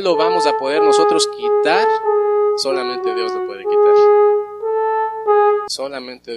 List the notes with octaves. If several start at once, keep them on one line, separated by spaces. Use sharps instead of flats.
A4
G#4
G#4
A4
G#4
F#4
F#4
G#4
A4
G#4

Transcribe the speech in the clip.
lo vamos a poder nosotros quitar, solamente Dios lo puede quitar. Solamente